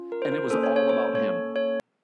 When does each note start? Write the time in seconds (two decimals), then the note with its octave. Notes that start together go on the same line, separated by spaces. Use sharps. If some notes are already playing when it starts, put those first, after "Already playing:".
Already playing: C#4 F4
0.12 A#4
0.22 C5
0.32 A#4
0.50 A#3 C#4 A4 C5
0.63 C#5
0.76 C#5
0.89 C5
1.15 C#5
1.56 C#5